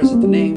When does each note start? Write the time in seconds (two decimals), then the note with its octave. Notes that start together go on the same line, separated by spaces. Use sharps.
0.02 C4
0.12 A#3
0.23 G3